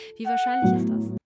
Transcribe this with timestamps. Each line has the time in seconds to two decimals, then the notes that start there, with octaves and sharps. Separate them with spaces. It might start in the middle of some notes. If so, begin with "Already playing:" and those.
Already playing: A4
0.26 F#5
0.62 A2 F#3 B3